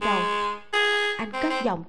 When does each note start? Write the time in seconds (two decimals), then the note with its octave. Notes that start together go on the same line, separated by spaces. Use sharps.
0.02 G#3
0.73 G#4
1.33 C4
1.50 C4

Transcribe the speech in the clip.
đầu anh cất giọng